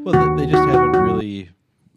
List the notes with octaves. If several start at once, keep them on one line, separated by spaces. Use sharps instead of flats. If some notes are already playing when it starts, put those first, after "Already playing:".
Already playing: D4
D#2 F#4
D#4 F#4
F#4
F#2 F#4